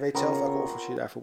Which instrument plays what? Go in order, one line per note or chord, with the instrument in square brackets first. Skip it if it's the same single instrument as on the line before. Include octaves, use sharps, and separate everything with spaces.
[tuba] C#3 [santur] B3 C4 C#5 [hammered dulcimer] F4 A#4